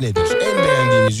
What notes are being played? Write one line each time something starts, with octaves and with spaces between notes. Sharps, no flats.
A4
B4
C5
C#5
C5
C5